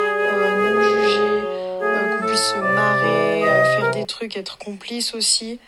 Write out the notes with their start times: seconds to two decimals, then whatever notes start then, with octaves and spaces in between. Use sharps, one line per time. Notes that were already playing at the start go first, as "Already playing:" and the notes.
Already playing: G3 G#4
0.21 B2
0.62 C2
1.02 F#3
1.42 F#3
1.81 A3 G#4
2.21 A2 A4
2.61 C3 D5
3.02 E3
3.42 C3 D#5
3.82 E3 A#4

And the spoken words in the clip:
euh, non jugé, euh, qu'on puisse se marrer, euh, faire des trucs, être complice aussi.